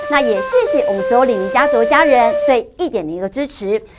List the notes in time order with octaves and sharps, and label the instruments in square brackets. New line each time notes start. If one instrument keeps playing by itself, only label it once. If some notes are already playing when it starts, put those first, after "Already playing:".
Already playing: [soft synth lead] D5
C5
A#4
D5
C5
D5
D#5
D5
D5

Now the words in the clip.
那也谢谢我们所有李宁家族的家人对一点零的支持。